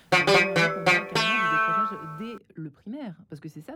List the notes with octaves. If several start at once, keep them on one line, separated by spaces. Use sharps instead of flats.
F3
G3
F3
E3
F3
A3